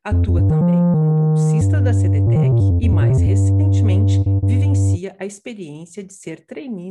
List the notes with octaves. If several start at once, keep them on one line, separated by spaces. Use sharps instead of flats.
F2
F2
G2
D#3
F3
D#3
G2
A#2
D#3
C3
A#2
G2
F2
F2
G2
A#2
C3
F2
G2
G2
G2